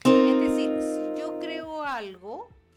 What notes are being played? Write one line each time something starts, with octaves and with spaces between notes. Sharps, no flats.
C4 D#4 F4 A#4